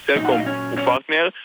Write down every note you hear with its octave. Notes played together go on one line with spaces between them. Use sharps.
A#2 F#3 D#4 D#5 F#5
F5
D#5
C#4 C#5
C#4 C#5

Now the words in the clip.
סלקום ופרטנר